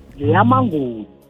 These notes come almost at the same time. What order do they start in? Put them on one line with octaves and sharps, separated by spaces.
A2 G3 D3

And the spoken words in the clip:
ngeyamanguni